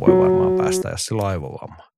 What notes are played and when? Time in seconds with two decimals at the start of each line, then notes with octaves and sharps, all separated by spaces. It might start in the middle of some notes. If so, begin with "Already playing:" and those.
0.07 F#3